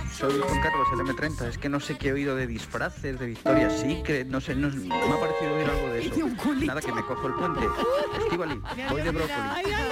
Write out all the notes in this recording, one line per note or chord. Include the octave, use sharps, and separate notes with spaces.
G#4
F#3
A#5
C#6
F4
D#4 A4 E5
A#4 C5 C#5 F5 G5 A#5 C7
F4 G#4 A#5 D6